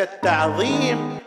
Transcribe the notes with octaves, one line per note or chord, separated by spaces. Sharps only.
G#2
D#3 G#3 B3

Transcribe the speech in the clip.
التعظيم